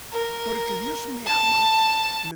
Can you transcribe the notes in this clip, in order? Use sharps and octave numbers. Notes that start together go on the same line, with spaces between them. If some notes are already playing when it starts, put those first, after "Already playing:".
A#4
A5